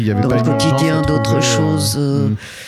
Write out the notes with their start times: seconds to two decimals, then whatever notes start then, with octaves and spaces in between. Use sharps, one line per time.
0.10 B3
0.29 A3
0.46 C#4